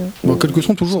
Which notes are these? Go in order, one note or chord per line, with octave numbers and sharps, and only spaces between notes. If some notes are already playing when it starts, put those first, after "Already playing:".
F2